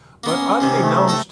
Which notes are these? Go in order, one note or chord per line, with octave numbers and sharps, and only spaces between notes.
A#3 B3 C#4 C6
C3 D#3 E3
A3
A2 A4 A#5